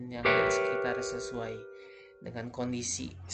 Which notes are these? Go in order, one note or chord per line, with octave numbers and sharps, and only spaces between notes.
G4 A#4 B4 C#5 E5 G5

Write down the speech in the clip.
yang ada di sekitar sesuai dengan kondisi